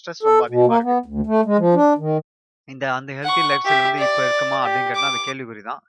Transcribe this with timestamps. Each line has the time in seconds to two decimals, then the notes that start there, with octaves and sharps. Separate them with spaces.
0.23 A4
0.50 B2
0.66 A#3
0.83 B3
1.06 D2
1.26 A3
1.45 G#3
1.58 F3
1.75 D4
1.98 D#3
3.23 F#5 C#6
3.65 G4 E5
3.99 D5
4.63 G4
4.95 D6